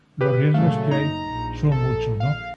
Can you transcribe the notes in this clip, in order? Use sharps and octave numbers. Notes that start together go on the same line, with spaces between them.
G4 B4
A#2 C#3 F#3 A3 F5
F#1 D#4 A#5
A#1
A4
F5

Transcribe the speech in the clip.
los riesgos que hay son muchos, ¿no?